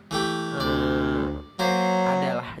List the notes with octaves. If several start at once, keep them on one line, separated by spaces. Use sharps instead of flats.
E3 A3 G4
D2 D5
F#3 A#3 C5